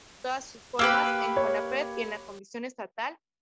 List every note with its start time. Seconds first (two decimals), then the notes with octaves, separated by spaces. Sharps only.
0.79 A#3 G4 B4 E6
1.37 C#5